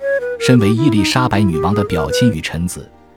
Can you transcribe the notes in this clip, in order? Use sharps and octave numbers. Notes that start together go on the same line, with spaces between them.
C#5
B4
A#4
G4
E4
D#4
D#4
E4
G4
G#4
A#4
B4